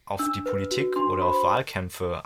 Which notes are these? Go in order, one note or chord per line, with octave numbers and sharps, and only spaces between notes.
D4 E6
B4
F#4
D4 C6
C5 B5